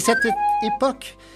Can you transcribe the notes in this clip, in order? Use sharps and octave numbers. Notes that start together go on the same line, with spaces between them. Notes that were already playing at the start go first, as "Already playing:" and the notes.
C6
G6
G#6
G5
G#5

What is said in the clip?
cette époque